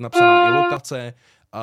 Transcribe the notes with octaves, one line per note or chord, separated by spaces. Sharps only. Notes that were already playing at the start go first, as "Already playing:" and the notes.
F4